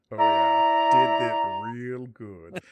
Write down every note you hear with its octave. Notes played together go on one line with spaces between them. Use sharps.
E4 D5 A#5